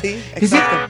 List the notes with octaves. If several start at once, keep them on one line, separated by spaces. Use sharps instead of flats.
C#3 B3 D6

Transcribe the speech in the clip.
Sí, Dice, exacto.